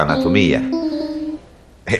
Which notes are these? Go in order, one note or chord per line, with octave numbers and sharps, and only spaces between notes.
C#4
C4
E4
D#4
D4
D#4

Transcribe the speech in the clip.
anatomia. E